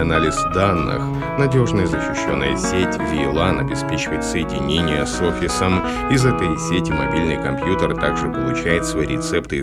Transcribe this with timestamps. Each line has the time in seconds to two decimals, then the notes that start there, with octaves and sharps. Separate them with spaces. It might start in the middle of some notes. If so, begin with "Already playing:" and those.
Already playing: C#3
0.15 C#4 D#5
0.26 E5
0.37 D#5
0.51 E3 D#5
0.87 C#3
1.22 E3 E4
1.58 E3
1.93 C#4 D#4
2.17 E4
2.28 F#3
2.40 E4
2.64 A#3 C#4
2.82 D#4
2.99 A#3 E4
3.18 C#4
3.35 C#3 D#4
3.71 C#4 E4
4.06 A#3 D#4
4.42 F#3 C#4
4.77 B3 D#4
5.13 F#3 D#4
5.49 B3 G#4
5.72 E4
5.84 B3
5.96 G#4
6.20 E3 G#4
6.56 E3
6.91 C#4 A#4
7.27 C#4
7.62 E3 B4
7.98 B3 G#4
8.34 E3 E4
8.69 E3 D#4
9.05 E3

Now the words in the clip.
анализ данных. Надежная защищенная сеть VLAN обеспечивает соединение с офисом. Из этой сети мобильный компьютер также получает свои рецепты